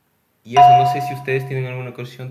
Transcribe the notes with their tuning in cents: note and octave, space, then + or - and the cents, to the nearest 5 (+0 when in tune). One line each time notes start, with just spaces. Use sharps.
F5 +45 B5 +0